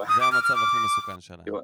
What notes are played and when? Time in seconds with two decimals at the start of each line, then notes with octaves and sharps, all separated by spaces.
0.09 D#6
0.20 D6
0.32 F6
0.44 F6
0.55 D6